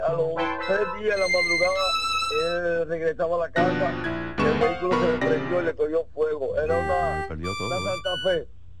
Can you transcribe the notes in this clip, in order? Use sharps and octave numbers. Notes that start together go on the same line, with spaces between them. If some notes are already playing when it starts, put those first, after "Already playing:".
D3
E4 B4 C#5 G5 A5 C6
B4 C5 A5 E6
C7
E6
D#2 B2 F3 D4 F#6 A#6
A#1 E4 F#6 G#6
D2 G2 G#3 B3 C#6 E7
C5 F5 F#5 C#6 D#6 C7
B1 B3 A#4 B5 C#6
A#1 C#3 C4 G4 D5 A#6
G4
D6
F#6